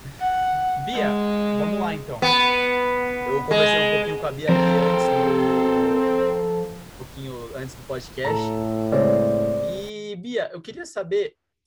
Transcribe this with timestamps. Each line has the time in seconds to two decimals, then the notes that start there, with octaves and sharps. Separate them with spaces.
0.21 F#5
0.95 G#3
2.22 B3
3.51 G#3
4.49 F3 C4 A4 A#4
8.25 A2 A4 A#5
8.92 C#3 G#3 C4 C#5 D5